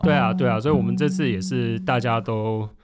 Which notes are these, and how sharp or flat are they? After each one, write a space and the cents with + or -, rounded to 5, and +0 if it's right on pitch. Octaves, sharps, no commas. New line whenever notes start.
F#3 -15
F#3 +10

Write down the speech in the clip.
对啊，对啊，所以我们这次也是大家都。